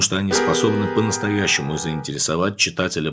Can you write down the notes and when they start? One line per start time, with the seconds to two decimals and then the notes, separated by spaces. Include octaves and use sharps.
0.31 B3 G4 G#4 A#4